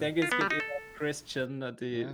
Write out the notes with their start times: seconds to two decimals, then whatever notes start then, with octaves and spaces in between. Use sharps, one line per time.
0.22 F4
0.32 B3
0.41 G3
0.50 D#4
0.60 A4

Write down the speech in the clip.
denke, es geht eher um Christian, die ja.